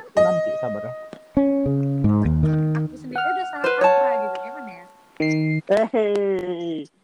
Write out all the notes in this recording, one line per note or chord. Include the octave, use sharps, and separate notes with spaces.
D#5
C#4
C#3
G#2
D#2
D#3
F#5 F6
B4 C5
C#5 A5
D#3 C7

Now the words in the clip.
itu nanti sabar ya. aku sendiri udah salah kaprah gitu. Gimana ya? Hehehe.